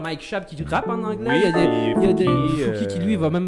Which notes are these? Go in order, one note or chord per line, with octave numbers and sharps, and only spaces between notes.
D2
F#3 A4
A5 G6
D4 F4 F#4 A4 D#5 A5
G#3 A3 E4 F#4
C2 C3 D4 D6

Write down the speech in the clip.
Mike Schaap qui rappe en anglais. oui, il y a des, il y a des Fouki qui, euh, lui, va même